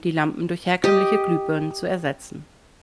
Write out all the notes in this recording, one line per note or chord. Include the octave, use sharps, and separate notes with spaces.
G4 D#5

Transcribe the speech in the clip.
die Lampen durch herkömmliche Glühbirnen zu ersetzen.